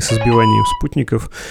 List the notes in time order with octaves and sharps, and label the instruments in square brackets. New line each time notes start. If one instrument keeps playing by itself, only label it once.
[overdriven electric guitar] C#5
G#5
B5